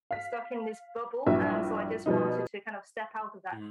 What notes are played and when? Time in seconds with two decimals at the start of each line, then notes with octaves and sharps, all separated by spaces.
0.11 F5 B6
1.27 A#1 G2 F#3 E4 E5
2.06 B2 F3 G3 D#4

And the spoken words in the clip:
stuck in this bubble. Um, so I just wanted to kind of step out of that mm.